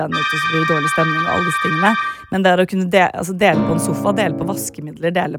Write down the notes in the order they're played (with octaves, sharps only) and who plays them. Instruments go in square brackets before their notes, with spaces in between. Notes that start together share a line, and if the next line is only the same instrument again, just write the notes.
[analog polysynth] D6 D#6 G6 A6 A#6
[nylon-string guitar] A2 C#3 G#3 A#4 D5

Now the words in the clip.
den ut, og så blir det dårlig stemning, og alle disse tingene. Men det er å kunne de, altså dele på en sofa, dele på vaskemidler, dele